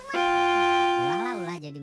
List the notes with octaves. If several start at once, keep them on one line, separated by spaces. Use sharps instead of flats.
F4 G5